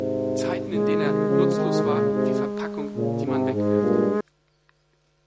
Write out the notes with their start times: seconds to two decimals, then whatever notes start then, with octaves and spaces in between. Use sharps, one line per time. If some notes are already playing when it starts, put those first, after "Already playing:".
Already playing: G#2 C3
0.70 A#2 C#3 G#3
0.99 C3 D#3
1.28 C#3 F3
1.56 C3 D#3
1.84 A#2 C#3
2.12 G#2 C3
2.97 A#2 C#3
3.25 G#2 C3
3.53 G#2 G#3
3.81 G2 A#2